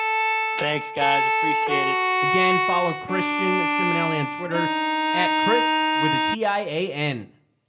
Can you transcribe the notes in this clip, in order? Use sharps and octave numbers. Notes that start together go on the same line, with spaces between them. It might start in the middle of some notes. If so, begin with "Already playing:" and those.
Already playing: A4
A4
F#4
D4
D#4